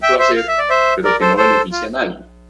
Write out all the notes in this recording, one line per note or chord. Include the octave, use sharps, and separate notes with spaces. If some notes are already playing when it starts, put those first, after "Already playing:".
E5 G5
C5 E5
F5
E5
D5
C5 E5
A#4 D5
A4 C5
A4 C5
F4